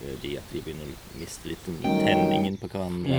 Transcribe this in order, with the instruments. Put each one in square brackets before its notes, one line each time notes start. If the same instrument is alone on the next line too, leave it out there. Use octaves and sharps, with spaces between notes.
[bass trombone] D#3 [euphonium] F#3 [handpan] G3 A3 C#4 [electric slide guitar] G5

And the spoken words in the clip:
de at de begynner å miste litt sånn tenningen på hverandre.